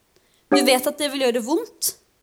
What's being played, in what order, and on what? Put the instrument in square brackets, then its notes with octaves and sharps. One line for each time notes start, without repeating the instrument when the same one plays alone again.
[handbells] D4 G4 C#5 F#5 D#6 D7